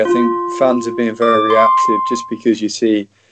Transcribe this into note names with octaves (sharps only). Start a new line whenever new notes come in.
F4
D6
C6